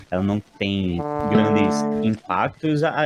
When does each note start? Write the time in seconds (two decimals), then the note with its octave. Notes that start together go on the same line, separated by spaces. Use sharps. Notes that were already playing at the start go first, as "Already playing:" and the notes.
0.97 D3
1.35 A3